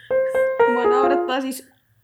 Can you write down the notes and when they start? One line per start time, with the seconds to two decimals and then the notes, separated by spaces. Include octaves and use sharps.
0.11 C5
0.35 C5
0.59 A#4
0.84 G#4
1.03 F4